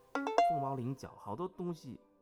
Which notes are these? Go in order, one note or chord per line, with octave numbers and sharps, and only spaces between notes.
C#4
A4
F5